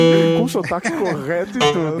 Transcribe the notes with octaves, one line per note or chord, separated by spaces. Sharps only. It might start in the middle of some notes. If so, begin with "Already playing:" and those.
Already playing: E3
D3